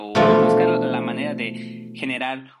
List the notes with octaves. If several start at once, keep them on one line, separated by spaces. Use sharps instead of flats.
B2 E3 F3 A3 D4 F4